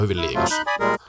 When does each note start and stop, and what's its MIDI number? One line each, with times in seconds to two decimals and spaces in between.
0.17 0.29 64
0.35 0.47 48
0.35 0.47 54
0.35 0.47 57
0.35 0.47 65
0.51 0.62 63
0.51 0.62 83
0.51 0.62 90
0.51 0.62 91
0.67 0.75 74
0.67 0.75 80
0.67 0.75 83
0.67 0.75 87
0.80 0.95 46
0.80 0.95 55
0.80 0.95 56
0.80 0.95 68
0.80 0.95 70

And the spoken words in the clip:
hyvin liigassa.